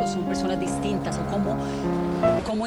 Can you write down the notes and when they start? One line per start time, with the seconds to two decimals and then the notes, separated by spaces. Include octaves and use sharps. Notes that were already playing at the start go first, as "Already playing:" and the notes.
Already playing: D3 G3 F4 F5
0.27 C#4
0.66 C#2
1.06 C#2
1.45 C#3
1.84 F3
2.23 A#2 E5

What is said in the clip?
o son personas distintas? ¿O cómo, ¿Cómo